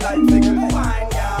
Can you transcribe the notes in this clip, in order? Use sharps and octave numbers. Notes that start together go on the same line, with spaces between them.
D4
D#4
B3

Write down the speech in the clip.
Like figgle, wine, girl.